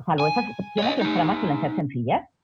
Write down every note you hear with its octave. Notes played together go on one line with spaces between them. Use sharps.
G#5
C#5 D#5
A3 D#4